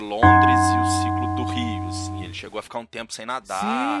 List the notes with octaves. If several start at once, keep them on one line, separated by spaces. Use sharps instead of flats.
F#2 D#4 F#5 C6 G#6